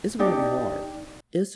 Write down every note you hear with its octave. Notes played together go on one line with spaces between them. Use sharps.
D4 D#4 G4 D5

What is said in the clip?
it's going to be hard. It's